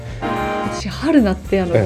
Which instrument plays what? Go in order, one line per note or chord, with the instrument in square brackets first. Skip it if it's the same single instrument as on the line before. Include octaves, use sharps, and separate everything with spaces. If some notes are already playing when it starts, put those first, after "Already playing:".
[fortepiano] A#2 A#3 D#4 [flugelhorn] G#3 [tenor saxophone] F4 [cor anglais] G5